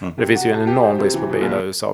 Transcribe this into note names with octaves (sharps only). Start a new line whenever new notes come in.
C3
F#4
A5
G4
C5
C3
E3
B2
A#1